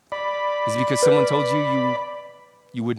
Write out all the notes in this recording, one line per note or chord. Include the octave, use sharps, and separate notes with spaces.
D5 B5
B4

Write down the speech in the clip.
Is it because someone told you you, you would